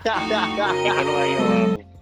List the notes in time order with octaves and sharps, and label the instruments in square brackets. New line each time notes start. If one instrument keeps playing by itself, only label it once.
[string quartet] A3 D#4 F#4 [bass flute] E4 [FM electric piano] G5
[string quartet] C#3 D#5 [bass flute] F#4 [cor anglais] A#4
[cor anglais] A#4
[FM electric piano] F#3 G#3 B3 [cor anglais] A4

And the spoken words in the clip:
Y pelos ahí abajo.